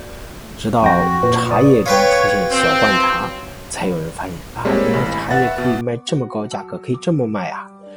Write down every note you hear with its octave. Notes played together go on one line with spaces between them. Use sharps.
F2 F#4 G5 A#6
A#2 B4
D5 D#6
F4 B4 C#5 G5
C4
G3 G#3 A#3 C4 C#5
A1 B5
B4 E5 F#5 A6
B2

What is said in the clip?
直到茶叶中出现小罐茶，才有人发现啊，原来茶叶可以卖这么高价格，可以这么卖啊。